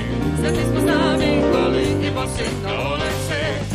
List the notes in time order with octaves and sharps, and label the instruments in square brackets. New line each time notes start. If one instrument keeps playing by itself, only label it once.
[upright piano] C4
A#3
D3 G3
F3 A#3
C4 F4
D4 G4
G3 C4
A#3 D4
C4 F4
D4 G4